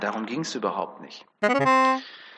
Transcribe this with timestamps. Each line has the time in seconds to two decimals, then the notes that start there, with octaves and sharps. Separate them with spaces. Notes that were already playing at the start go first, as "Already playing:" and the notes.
1.43 G#3
1.49 B3
1.54 C#4
1.60 C#3
1.65 C4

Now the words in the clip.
darum ging es überhaupt nicht.